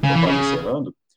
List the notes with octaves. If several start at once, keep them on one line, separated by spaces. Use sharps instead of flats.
C#3
E3
C#3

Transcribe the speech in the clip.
estou quase encerrando,